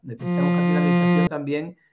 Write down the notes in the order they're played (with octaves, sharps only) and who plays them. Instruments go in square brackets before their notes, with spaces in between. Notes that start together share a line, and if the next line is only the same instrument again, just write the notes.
[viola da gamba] F3